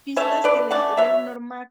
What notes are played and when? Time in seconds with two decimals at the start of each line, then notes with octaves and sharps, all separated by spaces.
0.16 A3 C#4 C#5 E5
0.44 D3 B4 D5
0.71 A3 C#4 D5 F#5
0.97 F#3 C#5 E5